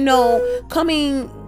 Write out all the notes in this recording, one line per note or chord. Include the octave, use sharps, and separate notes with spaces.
B4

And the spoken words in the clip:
know coming